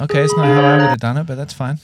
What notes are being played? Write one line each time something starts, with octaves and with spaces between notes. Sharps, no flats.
G#4
B5
D4 G#4 F5
C5 C#5
A#5 F#6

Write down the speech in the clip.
Okay, it's not how I would have done it, but that's fine.